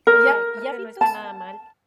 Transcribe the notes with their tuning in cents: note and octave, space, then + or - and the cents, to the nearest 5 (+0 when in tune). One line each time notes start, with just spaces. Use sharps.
A#4 +5
A5 -5